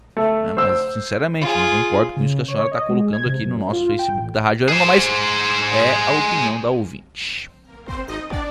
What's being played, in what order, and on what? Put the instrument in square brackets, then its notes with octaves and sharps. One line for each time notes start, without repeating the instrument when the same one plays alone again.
[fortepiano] A3
C5 E6
[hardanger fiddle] F4 G#4
[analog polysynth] C#3
C#5
D#5
G#3
G#6
C3
F#2
F4
G5
A1
[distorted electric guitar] G#4 C5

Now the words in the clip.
É, mas, sinceramente, não concordo com isso que a senhora está colocando aqui no nosso Facebook da Rádio Aranguá, mas é a opinião da ouvinte.